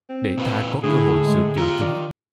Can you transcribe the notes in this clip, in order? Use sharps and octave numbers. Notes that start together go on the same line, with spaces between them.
C4
A#2 B4 F5
A2 D3 E4 G#4
G#3
F4 G4 A#5
D#3 D5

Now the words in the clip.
để ta có cơ hội sửa chữa chúng.